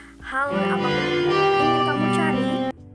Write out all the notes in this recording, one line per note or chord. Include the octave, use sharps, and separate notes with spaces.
F3 G3
D3 F4 B4
D#3 G4
B2 D5
B2 G3
C4